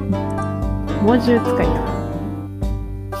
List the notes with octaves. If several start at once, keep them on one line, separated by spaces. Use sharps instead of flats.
D3 F3 A3 D4 E4
D3 F3 A3 C#4 D#4
C#4 D#4
C4 D4
B3 C#4
C3 D#3 F#3 A#3 C4 D4